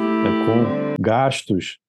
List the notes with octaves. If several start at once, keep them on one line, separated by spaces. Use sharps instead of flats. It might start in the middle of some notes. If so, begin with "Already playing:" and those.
Already playing: A3 E4 G4
D3 G3 C4